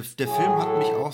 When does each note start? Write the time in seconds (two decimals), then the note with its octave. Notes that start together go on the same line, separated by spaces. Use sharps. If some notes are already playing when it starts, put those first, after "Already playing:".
0.24 A2 F#3 G#4
0.59 A4